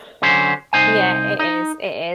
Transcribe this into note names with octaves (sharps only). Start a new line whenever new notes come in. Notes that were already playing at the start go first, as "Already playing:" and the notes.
D3 F#3 C#4 C5
C2 D#4 C5 G#5
D#4